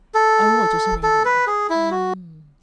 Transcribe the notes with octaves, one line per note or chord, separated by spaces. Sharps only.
A4
A4
B4
G#4
E4
F#4